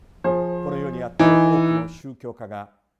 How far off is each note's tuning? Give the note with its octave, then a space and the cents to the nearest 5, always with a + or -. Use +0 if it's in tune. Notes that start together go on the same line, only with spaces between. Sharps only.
F3 +5 G#4 +0 C5 +30
E3 +0 D#4 +0